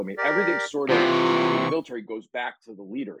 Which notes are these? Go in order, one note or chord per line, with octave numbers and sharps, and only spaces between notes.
G4 A#4 D5
C3 E3 B3 D4 F4 C5
C#6